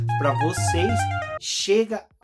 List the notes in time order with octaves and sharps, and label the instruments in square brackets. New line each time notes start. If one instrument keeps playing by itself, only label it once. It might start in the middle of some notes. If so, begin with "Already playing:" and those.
Already playing: [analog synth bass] A#2
[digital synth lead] G#5
A#5
A#5
G#5
[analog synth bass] G#2 [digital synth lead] F5
[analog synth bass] G2 [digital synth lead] G#5
[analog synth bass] F2
[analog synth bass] G2 [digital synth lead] G5
[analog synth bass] G2 [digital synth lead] F5
[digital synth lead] G5
F5
D#5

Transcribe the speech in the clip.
para vocês chega